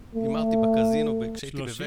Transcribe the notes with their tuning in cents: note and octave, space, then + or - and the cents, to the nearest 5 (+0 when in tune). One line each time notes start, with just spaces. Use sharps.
A3 +30